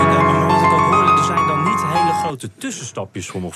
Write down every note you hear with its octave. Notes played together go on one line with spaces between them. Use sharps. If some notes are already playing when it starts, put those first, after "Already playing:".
Already playing: F#2 C#3 E3 C#6
C6
A5
C6
C#6
D#6
D#6
C#6
C6
G#5